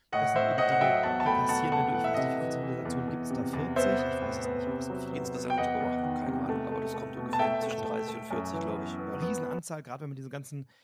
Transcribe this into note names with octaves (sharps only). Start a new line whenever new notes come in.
A2 D#5 F#5
A2 C5 E5
A2 D#5 F#5
F#5
F#3 E5 G5
E2 F#5 A5
A5
A3 G5 B5
B2 F#5 A5
A3 F#5 A5
E3 F#5
E5
C3 D#5 F#5
E3
E3
E2
E2
C3
E2
B3 C5 E5
B3
A2
B3
C3
F#3
B3
B3
G5
E2 D#5 F#5
E2
D#3
C3
A3
A3
A3
B2
A5
A3 E5 G5
A3
A3
A3
F#2
E3
B3
B3
B3